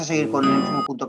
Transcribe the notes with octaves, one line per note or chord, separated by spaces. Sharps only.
A2
F#1 G3 D#6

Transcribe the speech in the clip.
a seguir con el mismo punto